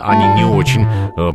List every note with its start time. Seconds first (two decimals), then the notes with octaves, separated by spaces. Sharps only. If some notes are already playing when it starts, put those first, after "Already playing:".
0.08 A3 A5
0.23 G3 A5
0.38 F3
0.52 D3
0.67 C3
0.82 A2
0.94 G2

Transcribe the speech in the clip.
они не очень э,